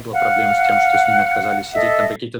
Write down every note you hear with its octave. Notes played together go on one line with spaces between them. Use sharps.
F5 F#5
A4 D#5 E5